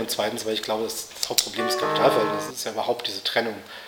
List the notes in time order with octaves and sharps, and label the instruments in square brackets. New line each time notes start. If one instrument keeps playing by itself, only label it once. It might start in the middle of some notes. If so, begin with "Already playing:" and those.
[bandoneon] F#4 D5
[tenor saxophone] D#3 [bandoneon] G#3 A4